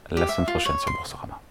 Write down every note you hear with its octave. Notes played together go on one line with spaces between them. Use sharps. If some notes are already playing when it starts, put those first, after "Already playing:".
G4
E5
F4
C#5
C6